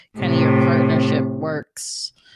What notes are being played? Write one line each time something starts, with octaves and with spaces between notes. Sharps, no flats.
A2 C3